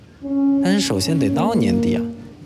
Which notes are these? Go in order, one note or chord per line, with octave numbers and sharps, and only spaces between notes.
C#4
C#4
C#4
A#3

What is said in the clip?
但是首先得到年底啊，